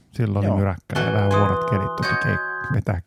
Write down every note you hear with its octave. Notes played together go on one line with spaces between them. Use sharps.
E3 F#4 A4 G#5 F#6 G7
E3 G#5 C6 D#6
F#4 C#5 D#5 G6 G#6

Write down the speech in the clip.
Silloin Joo. oli myräkkää ja vähän huonot kelit toki keik- vetää